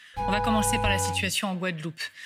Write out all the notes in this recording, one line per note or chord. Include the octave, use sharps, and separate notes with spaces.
F1 G#2 B4 G#5
F#2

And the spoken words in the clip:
On va commencer par la situation en Guadeloupe,